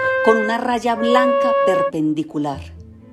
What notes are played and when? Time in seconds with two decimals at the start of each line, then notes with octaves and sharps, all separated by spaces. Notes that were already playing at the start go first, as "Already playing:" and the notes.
Already playing: C5
0.96 C#5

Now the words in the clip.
con una raya blanca perpendicular.